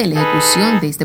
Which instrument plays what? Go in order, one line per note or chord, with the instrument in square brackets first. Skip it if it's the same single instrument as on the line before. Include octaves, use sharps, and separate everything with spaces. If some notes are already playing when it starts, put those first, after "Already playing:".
[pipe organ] D#4 G#4 A4 [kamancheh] B4